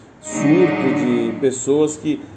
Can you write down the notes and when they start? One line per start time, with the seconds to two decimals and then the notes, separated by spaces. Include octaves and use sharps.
0.28 D3 F#3 G#3 D4 D#4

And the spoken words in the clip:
surto de pessoas que